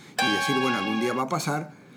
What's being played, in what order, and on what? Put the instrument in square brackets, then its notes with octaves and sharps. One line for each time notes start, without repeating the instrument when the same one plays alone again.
[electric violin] C#5 G#5 [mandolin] G5